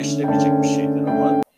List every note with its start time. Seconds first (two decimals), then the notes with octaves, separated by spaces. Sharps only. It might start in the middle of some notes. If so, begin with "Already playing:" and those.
Already playing: D3 A3 C#4
0.24 G5
0.28 D3 A3 C#4 A5
1.07 D3 A3 C#4 G5